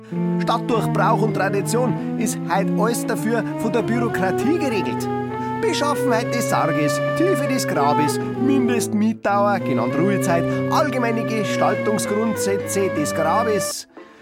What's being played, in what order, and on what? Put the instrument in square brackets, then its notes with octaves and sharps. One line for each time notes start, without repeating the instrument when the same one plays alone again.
[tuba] F3 [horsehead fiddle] A3
[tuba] E3
[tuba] D#3 [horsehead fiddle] A#3
[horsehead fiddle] G3
[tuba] D3 [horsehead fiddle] G#3
[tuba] D#3 [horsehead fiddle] A3
[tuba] E3 [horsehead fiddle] B3
[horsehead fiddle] C4
[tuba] F3 [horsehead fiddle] C#4
[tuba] E3 [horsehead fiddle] C#4
[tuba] D3 [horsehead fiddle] D4
[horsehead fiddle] D#4
[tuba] C#3 [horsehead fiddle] F4
[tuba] B2 [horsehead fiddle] F#4
[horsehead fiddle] G#4
[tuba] B2 [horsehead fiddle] A4
[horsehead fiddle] G#4
[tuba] B2 [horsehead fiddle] A4
[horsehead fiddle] A#4
[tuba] C3 [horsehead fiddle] B4
[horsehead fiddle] C#5
[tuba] C#3 [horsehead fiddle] D5
[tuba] C3 [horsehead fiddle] C#5
[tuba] B2 [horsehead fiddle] A4
[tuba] B2 [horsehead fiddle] G#4
[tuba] A#2 [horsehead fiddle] G4
[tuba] A2
A#2
[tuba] B2 [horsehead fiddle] C5
[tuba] C3 [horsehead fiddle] C#5
[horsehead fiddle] D5
C#5
[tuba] C3 [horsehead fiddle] D5
[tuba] B2 [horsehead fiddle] C#5
[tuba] A#2 [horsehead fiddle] C#5
[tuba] A2 [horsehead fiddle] C5
[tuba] G#2 [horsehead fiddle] B4
[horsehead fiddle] C#5
[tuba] G2 [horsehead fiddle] D5